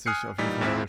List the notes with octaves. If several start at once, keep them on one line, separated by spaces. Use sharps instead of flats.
G#5 D#6 F6 F#6 C7 C#7
A#2 E3 G3 D#4 B6
D#2 A#2 C4 E4 B6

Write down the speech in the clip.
sich auf jeden Fall